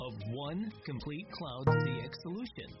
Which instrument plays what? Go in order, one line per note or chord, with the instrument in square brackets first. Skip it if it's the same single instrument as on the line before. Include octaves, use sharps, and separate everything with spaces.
[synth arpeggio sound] A#2 D#3 [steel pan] A#4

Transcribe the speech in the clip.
of one complete cloud CX solution.